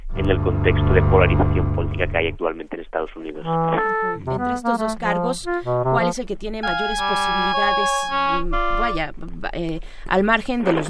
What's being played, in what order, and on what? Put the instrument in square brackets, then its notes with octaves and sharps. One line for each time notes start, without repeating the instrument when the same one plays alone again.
[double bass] D2 G2
[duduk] E3
A4
C3
B3
A#3
A3
F3
F4
B2
C3
F3
[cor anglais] F5 [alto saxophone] G#5
[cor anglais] G3
C#5
C#4
[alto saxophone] F4 [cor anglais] D5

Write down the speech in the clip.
en el contexto de polarización política que hay actualmente en Estados Unidos. Entre estos dos cargos, ¿cuál es el que tiene mayores posibilidades, mm, vaya, va- eh, al margen de los